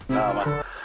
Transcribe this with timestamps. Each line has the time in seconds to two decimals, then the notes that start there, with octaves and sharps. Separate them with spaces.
0.09 C3 E4
0.28 F4
0.41 B4
0.45 D3 A4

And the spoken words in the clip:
nada más.